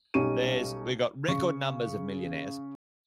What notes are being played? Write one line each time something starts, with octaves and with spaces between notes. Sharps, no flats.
B1 G3 C#4 D#4 C#6 D#7
C#3 C#6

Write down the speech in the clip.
There's we've got record numbers of millionaires